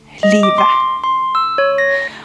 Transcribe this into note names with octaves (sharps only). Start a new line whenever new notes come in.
D#5
D6
C6
C6
E6
C#5
A#6